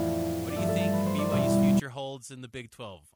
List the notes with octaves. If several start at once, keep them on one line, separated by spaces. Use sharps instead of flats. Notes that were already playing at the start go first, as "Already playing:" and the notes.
Already playing: F2 A2 E3 A3 D5 F5
D5
G2 F3 A3 E5
A4
A4
B4
C5
D5
E2 B2 G3 E5